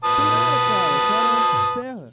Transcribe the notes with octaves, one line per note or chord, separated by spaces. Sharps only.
B4 A5 D#6